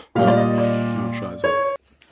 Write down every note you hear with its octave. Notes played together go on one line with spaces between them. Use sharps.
A#2 G3 F5
D5
D#5
D5
C#5